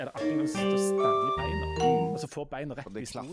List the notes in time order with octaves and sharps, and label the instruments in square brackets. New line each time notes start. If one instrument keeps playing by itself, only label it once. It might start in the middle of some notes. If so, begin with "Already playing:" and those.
[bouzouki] A#3 A4 [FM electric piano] D#4 C#5
[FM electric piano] G3 [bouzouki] G4 C5 D5
[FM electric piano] E5 C#6 [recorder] D6
[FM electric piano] D#2 A#6 [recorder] A#5
[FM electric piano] E3 [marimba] A#4 F#5